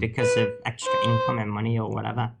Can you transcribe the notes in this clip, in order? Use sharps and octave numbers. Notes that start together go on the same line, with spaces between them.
B4
C5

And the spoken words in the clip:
because of extra income and money or whatever.